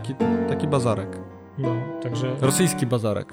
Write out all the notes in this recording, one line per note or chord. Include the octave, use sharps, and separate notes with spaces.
F#2 A#3 A4
E4 B4
D3
D3 F#3 F#4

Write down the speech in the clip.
taki, taki bazarek. No, także Rosyjski bazarek.